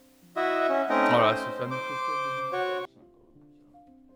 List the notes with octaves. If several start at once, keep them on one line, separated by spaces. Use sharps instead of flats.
E4 F#4 D#5 E5
C#4
A3 C4 C#4 D#4 D#5 G5
C5
C5 D6
F#4 C#5